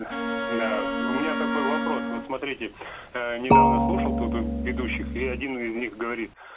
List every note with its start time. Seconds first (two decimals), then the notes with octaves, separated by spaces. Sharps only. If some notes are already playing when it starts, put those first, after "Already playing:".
0.10 A#3 C#4 A#4
3.50 C#2 C#3 A#3 G#4 A#5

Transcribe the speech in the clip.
Да, у меня такой вопрос. Вот смотрите, э, недавно слушал тут ведущих, и один из них говорит,